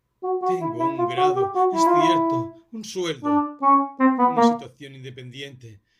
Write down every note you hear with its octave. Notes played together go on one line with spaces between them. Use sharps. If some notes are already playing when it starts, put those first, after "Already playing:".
F#4
F#4
E4
E4
F4
F#4
G4
F#4
E4
F4
E4
D4
C#4
C4
B3
A#3